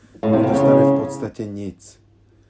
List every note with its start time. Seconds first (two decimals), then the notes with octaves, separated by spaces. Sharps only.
0.23 A2
0.33 C3
0.43 E2
0.54 C#3